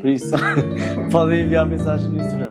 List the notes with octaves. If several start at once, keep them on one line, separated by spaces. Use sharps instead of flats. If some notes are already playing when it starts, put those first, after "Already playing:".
D3 A3 E4 A#4
G2 E3 A3 C#4 F4 C#5
D5
E5
D5
G2 E3 A3 C#4
E2 E3 A3 D4 F4
A2 E3 G3 D5
C#3 G3 D4 E5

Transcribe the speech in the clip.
Por isso, podem enviar mensagem no Instagram.